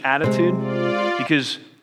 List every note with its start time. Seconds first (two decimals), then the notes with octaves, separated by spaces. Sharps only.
0.24 C3 G#3 C4
0.58 F4 D5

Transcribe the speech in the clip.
attitude because